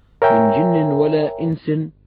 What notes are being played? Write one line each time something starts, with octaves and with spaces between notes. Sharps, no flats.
A#4 C#5 E5 G5 G#5 A#5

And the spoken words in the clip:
من جن ولا إنس